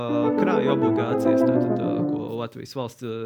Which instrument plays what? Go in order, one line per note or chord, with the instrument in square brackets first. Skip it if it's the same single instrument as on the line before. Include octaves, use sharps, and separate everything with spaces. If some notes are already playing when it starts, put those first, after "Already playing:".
[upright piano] D4
[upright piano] B3 [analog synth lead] A4
[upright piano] G#3 [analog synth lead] A4
[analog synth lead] G#4
[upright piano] B3 [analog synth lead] A4
[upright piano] E4 [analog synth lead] B4
[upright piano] A2 [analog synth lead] A4
[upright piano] A2 [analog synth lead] G#4
[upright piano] C4 [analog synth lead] G#4
[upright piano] C4 [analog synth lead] E4
[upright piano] B2 [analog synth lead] E4
[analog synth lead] D4 [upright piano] F4
[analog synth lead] G#3 [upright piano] F4
[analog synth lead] F3 [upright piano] D4
[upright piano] D3 [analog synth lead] F3